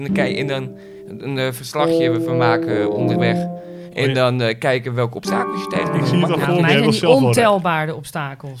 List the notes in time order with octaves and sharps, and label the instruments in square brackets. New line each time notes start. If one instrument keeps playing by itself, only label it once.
[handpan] G3 D#4 E4
[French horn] E3
E3
G#2
F3
[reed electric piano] G3 C#6 [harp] D4 G4
[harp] F2 E3 [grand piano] D3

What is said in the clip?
dan, kijk, en dan een, een verslagje van maken onderweg. En dan eh, kijken welke obstakels je tegenkomt. Ik en zie het al Nou, voor mij zijn die ontelbare obstakels.